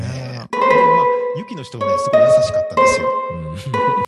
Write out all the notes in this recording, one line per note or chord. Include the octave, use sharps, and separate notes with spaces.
B4
C5
B4
C#5
D#5
C5
B4